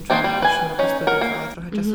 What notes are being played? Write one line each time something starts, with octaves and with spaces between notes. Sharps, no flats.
A#3 C4 D4 D#4
G3
B4 G#5
C#4 D#4
A#4 F#5
A#3